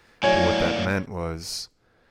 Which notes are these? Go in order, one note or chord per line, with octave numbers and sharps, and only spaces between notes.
A2 F#3 A#3 E4 C#5 D5 G#5